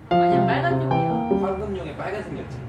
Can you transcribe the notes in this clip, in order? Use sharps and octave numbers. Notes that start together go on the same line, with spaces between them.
F3 F5
C3
C3
C3
E3 G5
A#3
G3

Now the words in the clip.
아니야 음. 빨간 용이야. 황금용의 빨간색 열차.